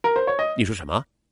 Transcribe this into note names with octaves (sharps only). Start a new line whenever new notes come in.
A#4
C5
C#5
D#5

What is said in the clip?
你说什么？